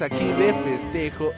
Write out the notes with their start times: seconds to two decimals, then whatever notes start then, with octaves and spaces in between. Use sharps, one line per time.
0.11 C3
0.20 D#3
0.29 C#3
0.37 C#4
0.46 D4